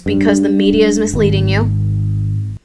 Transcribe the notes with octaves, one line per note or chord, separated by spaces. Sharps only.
G2
G#1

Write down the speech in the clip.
because the media is misleading you.